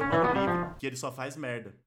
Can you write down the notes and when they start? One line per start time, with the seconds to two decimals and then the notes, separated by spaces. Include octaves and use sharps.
0.01 C#4
0.12 E3
0.24 B3
0.36 G3
0.47 F3